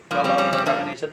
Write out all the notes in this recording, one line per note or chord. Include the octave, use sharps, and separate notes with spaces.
G2 F3 A#3
G3 C4
G3 C4
G3 C4
A#3 D4